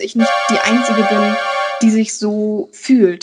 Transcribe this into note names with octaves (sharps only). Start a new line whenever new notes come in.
C#5 D5 F5 G5 C#6